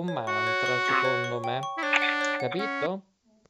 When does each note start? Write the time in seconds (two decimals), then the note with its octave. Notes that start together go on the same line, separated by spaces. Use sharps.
0.08 C#5
0.27 F#4 C#6
0.47 C#5
0.66 C#6
0.86 C#6
1.05 C#5
1.24 C#6
1.44 G5
1.63 C#6
1.78 E4
1.83 D4 C#5
2.02 F#5
2.21 C#5
2.40 F#5
2.59 C#4 F#5